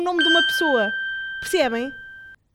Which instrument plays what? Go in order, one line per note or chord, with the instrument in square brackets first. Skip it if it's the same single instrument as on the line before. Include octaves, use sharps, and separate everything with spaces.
[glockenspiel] G6 G7